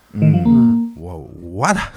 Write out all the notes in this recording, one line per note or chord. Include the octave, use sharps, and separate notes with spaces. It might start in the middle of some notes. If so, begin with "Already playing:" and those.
D#3
F3
A#3